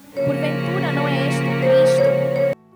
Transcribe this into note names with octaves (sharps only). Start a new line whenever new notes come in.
C#3 F3 A#3 C#4 F#4 C#5
C5
C#5
C#5